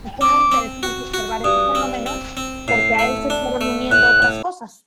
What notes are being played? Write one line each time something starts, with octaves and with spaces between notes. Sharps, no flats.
C4 D6
C4
F#4
F#4
G2 D#6
C4
C4
C4
A2 C7
A3
D4
A3
A2 F#6
A2